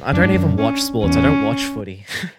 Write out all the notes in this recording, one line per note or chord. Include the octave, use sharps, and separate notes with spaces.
F#2 D4
G#2
F#2
C#4
E2 C#4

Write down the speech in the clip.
I don't even watch sports. I don't watch footy.